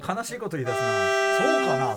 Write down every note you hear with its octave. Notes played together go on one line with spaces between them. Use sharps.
G4 E5